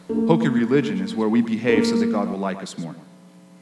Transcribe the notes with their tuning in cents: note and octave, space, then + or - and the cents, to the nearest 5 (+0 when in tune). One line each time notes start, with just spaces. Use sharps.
A#3 -45
A#3 -10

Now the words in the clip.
Hokey religion is where we behave so that God will like us more.